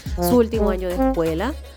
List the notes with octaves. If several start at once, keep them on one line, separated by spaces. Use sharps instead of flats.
F3
G#3
C4